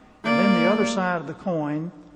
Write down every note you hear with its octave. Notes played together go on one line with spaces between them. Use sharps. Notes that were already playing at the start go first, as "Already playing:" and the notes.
A#3 D5